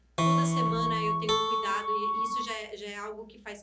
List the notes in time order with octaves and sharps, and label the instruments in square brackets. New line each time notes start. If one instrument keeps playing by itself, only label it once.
[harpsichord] E3 [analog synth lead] C#6
[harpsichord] A4